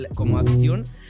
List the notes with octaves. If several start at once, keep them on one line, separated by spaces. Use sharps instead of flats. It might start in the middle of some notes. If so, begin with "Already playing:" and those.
G#2
A#2
G#2
E2
B2